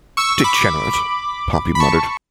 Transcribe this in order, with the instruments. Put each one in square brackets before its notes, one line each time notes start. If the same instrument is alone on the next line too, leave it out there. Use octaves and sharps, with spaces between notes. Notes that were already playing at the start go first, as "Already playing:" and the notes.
[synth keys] C#6 E6
B5 D6
B5
A5 C#6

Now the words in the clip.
Degenerate, Pompey muttered,